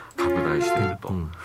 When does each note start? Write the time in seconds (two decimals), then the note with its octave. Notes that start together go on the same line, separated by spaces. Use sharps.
0.18 C#4 F4
0.61 F#4 A4 F5